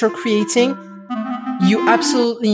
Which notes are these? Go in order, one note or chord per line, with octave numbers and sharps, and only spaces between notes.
F4
F4
E4
G3
B3
A3
C4
B3
C4
C4
F4
E4
D4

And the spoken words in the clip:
you're creating, you absolutely